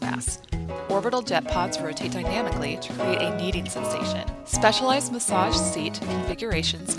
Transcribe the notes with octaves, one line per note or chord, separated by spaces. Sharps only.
F#3 C#4 G#4 B4
D#3 A3 D#4
F#3 B3 E4 G#4 B4
A2 G#3 B3 F#4 B4
B2 A3 D#4
D#3 G#3 D#4
A2 E3 A3 D#4
B2 A3 C#4 F#4